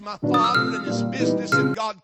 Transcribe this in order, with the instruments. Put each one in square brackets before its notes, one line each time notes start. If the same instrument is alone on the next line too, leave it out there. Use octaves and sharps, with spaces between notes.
[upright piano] G2 D#3 F#3 B3 D4
[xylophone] D#6
E6
[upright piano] C3 F3 A3 [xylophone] F6
[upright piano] A#2 G3 A#3
E3 G3 B3 D#4
[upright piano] C#3 F3 G#3 C4 [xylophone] F6